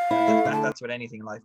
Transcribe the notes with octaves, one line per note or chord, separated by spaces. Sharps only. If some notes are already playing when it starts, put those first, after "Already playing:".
Already playing: F5
E4
A3
D3
A5